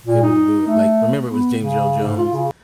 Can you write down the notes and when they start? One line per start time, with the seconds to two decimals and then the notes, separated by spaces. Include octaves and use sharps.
0.06 A#2
0.23 D#4
0.67 A3
1.27 B3
1.58 C#3
2.00 G#2
2.17 F4
2.33 C#3